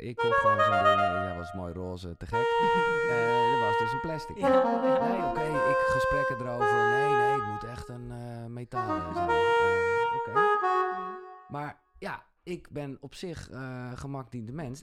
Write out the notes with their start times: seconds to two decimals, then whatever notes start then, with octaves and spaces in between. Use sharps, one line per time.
0.18 A#4
0.31 C#5
0.45 C#5
0.59 D#5
0.71 F5
0.84 D#5
0.98 F5
2.33 A#4
4.42 C#4
4.46 C4
4.64 A#3
4.82 C4
4.99 A#3
5.18 F4
5.36 A#4
5.54 C5
6.60 G#4
8.75 F#4
8.88 D#4
9.15 F4
9.28 A#4
10.35 G#4
10.62 F#4